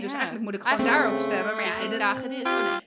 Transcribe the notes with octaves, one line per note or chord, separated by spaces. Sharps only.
C#3 A3 C4
C4 F#6
F4 G4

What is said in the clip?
Dus Ja, eigenlijk moet ik gewoon eigenlijk daarop stemmen. Maar ja, dat, Kaag is. Oh nee.